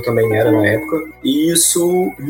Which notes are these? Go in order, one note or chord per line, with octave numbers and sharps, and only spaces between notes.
F#4
C#4
F5
D#4
F4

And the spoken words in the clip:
também era na época, e isso